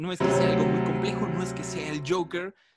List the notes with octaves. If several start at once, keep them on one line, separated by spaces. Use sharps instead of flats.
D2 C3 F#3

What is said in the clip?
No es que sea algo muy complejo, no es que sea el Joker,